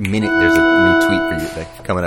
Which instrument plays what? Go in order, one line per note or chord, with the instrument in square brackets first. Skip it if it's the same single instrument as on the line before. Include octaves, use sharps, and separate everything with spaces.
[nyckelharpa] E4 F#5